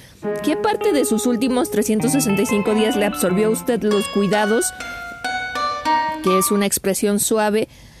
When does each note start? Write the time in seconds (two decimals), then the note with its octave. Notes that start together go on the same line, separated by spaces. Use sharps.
0.22 G#3
0.81 G#4
2.00 D#3
2.15 E5
2.29 A4
2.49 C5
2.65 B3
2.79 F#5
2.94 D4
3.13 E6
3.29 F3
3.43 C4
3.91 C#5
4.33 F#5
4.80 F5
5.24 F#5
5.55 D5
5.85 D#4
6.27 D6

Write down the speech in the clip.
¿Qué parte de sus últimos 365 días le absorbió a usted los cuidados, que es una expresión suave,